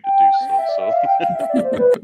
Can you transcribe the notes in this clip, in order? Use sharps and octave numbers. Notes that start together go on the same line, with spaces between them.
G5
G5
E5
D5
E5
F5
G5
F5
F5
E5
D5
C5
B4